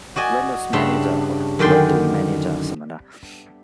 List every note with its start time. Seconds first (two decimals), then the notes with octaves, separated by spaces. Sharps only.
0.16 F#4 D5 D#5 G#5
0.73 G2 C#3 D4 E5 C6
1.59 F#2 D3 D#3 D5 G5 C6